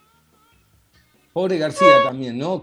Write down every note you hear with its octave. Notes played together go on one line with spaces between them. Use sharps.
C#5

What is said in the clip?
Pobre García también, ¿no?